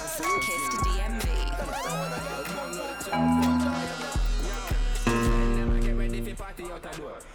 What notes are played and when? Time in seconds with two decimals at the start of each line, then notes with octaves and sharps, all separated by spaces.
0.24 C#6
1.86 E3
3.12 E2 E3 B3
5.07 A#2